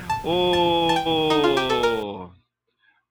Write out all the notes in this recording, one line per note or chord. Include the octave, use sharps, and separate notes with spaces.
A5
A5
A5
G5
D#4
F4
G4
A4
A#4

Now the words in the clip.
Ô.